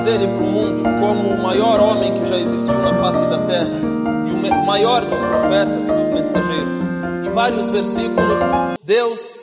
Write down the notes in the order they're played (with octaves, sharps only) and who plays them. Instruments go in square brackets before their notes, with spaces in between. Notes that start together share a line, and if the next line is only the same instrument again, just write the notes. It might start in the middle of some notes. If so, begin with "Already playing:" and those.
Already playing: [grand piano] A#2 F5
G3
D#4
A#3
A#2 F5
G#3
F4
C4
A#2 D#5
G3
F4
A#3
C3 D5
D5
F3
D5
D4 D#5
G#3
D#3
A#3
D#3 F5
F4
D3 G5
G3
F4
C5
A#3 D5
D#5
D#3 F5
G#3
F4 D#5
D4
F3 C5
C4
F3
F4
G3
A#3
G3
F4
F3 C5
D5
C4 F5
G#5